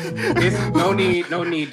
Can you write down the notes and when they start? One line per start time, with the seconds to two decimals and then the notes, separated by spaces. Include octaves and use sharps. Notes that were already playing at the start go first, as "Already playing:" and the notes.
Already playing: E3
0.11 A2
0.30 B1
0.50 G#3
0.69 E3
0.88 A2